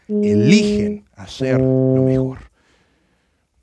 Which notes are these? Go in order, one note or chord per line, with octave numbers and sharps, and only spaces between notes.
G#3
C3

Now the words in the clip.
eligen hacer lo mejor.